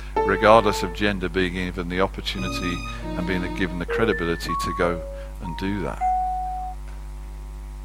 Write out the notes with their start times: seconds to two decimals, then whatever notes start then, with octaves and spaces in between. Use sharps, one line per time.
0.16 A4
2.38 A#2 C#4 D#6
3.03 F3 D#4
3.88 A#4
4.12 A6
4.49 C#6
4.80 C#5
5.45 A#5
6.01 F#5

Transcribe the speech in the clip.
regardless of gender, being given the opportunity and being given the credibility to go and do that.